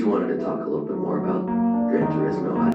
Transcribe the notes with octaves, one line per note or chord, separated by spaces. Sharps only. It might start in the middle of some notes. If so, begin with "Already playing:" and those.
Already playing: F#3
B3
E4
A4
F#3
F#3
A#3
D4
D#3
F#3
A#3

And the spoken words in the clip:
you wanted to talk a little bit more about Gran Turismo, I,